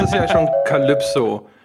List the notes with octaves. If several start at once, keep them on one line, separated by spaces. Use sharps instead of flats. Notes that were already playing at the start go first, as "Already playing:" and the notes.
Already playing: F5 G5
E5
C#5